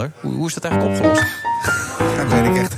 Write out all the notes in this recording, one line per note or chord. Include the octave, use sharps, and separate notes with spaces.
G2
D#4
A6
A#5
F6
A1
D#2
F#3